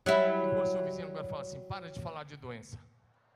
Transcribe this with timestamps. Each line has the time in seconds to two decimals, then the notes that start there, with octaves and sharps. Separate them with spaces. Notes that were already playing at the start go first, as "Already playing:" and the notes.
0.06 F#3 G3 E4